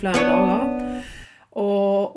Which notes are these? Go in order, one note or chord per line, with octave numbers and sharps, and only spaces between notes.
B3 D4 C#5